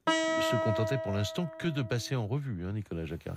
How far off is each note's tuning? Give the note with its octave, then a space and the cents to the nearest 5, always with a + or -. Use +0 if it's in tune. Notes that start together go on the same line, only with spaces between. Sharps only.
E4 -40